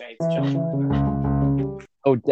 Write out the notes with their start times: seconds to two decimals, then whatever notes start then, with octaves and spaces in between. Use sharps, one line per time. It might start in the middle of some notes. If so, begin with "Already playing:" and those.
0.20 E3
0.38 C#3
0.55 E3
0.73 C#3
0.90 C#2
1.07 C#2
1.24 C#2
1.42 C#3
1.58 G3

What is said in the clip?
hates children. Oh,